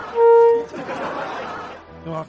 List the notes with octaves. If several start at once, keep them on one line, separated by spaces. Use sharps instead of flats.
A#4